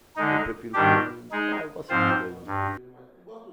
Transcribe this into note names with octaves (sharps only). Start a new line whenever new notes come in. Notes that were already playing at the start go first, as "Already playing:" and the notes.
D3 G#3 D#4
G#2 D#3 G3 D4 G4
G#3 D#4 G#4
G#2 F3 C4 F4 C5
G2